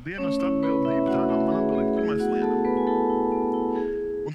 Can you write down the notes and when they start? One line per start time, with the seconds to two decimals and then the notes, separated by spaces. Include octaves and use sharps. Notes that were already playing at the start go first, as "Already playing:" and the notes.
0.18 A3 C#4 C#5
0.40 C#4 E4 C#5
0.63 E4 B4 B5
0.85 E4 E5
1.07 A3 F#4 F#5
1.30 A3 E4 E5
1.52 E4 G#4
1.75 A3 G#4
1.97 E4 G#4
2.19 B3 F#4 F#5
2.42 B3 A4 A5
2.65 B3 B4 B5
2.77 G#5
2.87 E4 A4 A5
3.10 E4
3.32 B3
3.54 E4
3.76 G#4